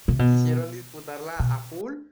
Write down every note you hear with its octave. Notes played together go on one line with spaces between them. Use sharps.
C3
B2
B2